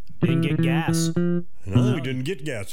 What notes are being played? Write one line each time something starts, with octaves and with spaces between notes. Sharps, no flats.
F3
E3
D#3
E3
E3
F3
B2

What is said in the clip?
Didn't get gas. No, he didn't get gas.